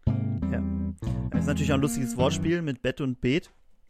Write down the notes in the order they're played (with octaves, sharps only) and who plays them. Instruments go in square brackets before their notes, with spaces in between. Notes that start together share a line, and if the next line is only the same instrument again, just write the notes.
[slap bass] G#2 C3 A#3
E2 G3 C4
B1 A2
E2 E3 G#3 C4
A#3
F#2 D#3 E3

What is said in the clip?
Ja. Das ist natürlich auch ein lustiges Wortspiel mit Bett und Beet.